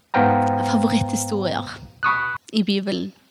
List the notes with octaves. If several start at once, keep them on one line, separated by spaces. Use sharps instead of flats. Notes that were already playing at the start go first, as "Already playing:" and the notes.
G#2 B3 C5 F5 G5 A#5
B5 C#6 D#6 F#6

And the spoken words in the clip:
favoritthistorier i Bibelen